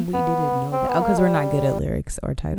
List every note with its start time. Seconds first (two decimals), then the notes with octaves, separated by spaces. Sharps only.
0.13 B3
0.73 C4
0.89 B3
1.03 A#3
1.18 G3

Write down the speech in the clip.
we didn't know that? Oh, because we're not good at lyrics or titles.